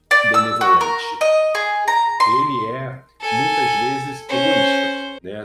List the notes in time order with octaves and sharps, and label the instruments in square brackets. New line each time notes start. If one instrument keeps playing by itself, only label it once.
[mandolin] D5
E6
F#4
A#4
D#5
G#4
A#5
C6
[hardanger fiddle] A4 G#5
C#4 C5